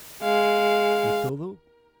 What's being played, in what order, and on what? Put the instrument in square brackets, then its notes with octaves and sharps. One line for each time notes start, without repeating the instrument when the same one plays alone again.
[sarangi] G#3 [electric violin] F5